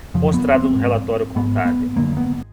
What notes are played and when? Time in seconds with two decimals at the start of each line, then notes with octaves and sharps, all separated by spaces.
0.14 F2 C#3 F3
0.34 B3
0.54 C4
0.75 G#2
1.36 G#2 B3
1.65 B3
1.96 F#2 D3 A#3
2.17 B3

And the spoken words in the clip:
mostrado no relatório contábil?